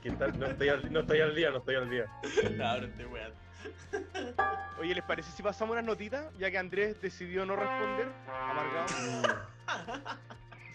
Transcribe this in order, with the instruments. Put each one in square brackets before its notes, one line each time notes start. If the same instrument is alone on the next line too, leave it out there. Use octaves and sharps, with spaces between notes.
[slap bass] A#1 G#2
G#1 C#2 E3
F1 B3
C#3 F3 G3
[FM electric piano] C#5 G#5 A5
G#1 A2 G#3 G6 A6 C#7
[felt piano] G5 D6 G#6
[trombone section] C4
C3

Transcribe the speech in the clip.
tal- no, estoy al, no estoy al día, no estoy al día. Ahora estoy weón. Oye, ¿les parece si pasamos unas notitas? Ya que Andrés decidió no responder. Amargado. Mm.